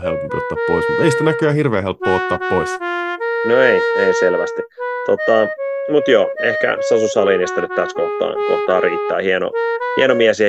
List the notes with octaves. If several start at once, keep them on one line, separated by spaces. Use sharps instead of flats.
C#5
B4
A#4
F#4
F#4
F4
A#4
B4
D#5
C#5
C#5
D#5
C#5
G#4
F#4
F#4
G#4
G#4
F#4
G#4
A#4
B4
C#5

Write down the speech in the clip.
helpompi ottaa pois, mutta ei sitä näköjään hirveän helppo ottaa pois. No ei, ei selvästi. Tota, mutta joo, ehkä Sasu Salinista nyt tässä kohtaa, kohtaa riittää. Hieno, hieno mies ja